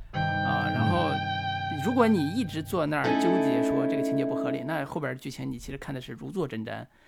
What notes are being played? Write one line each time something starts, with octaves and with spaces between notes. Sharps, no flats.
G2 C3 D#3 G5
A3 C#4 D#4 E4 A4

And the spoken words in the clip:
啊，然后如果你一直坐那儿纠结说这个情节不合理，那后边剧情你其实看的是如坐针毡，